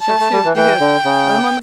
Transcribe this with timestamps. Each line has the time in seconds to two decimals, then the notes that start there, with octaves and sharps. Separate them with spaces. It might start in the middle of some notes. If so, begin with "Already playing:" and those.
Already playing: A5
0.08 A3
0.20 A3
0.32 G3
0.45 E3
0.56 E3 G5
0.80 D3
1.05 C#3